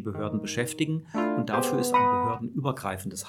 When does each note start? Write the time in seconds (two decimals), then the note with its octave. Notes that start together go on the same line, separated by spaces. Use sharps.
0.15 D#3
1.14 A3 D4 E4 F4
1.53 B3 G4 G#4 C5
1.94 F#5 A#5 B5 D#6